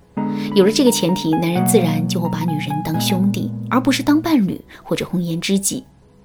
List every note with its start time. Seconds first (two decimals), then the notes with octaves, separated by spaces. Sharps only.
0.17 D3 G#3 B3 A#5
0.52 B5
0.87 A#5
1.09 A#5
1.33 G#5
1.55 B2 F#3 A#3 F#5
1.78 F5
2.25 A#5
2.41 A#5
2.48 G#5
2.70 G#5
2.94 A#2 G#3 B3 G#5
3.10 G#5